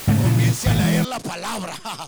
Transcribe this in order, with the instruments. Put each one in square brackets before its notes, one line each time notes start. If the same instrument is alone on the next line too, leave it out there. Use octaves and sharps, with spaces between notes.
[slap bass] G#2 C#3 A3
A#2 C#3 E3 F3
G#1 A#2
E3 G#3